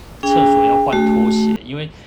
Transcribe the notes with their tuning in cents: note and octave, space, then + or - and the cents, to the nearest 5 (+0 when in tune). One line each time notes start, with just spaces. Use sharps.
C#4 +40 G#4 +0 G5 +35
A3 -10 F#4 +35